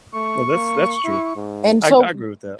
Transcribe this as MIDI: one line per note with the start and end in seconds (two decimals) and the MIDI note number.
0.14 0.43 57
0.14 1.44 85
0.54 0.94 58
1.05 1.31 64
1.36 1.76 44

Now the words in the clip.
No, that's that's true. and I, so I agree with that.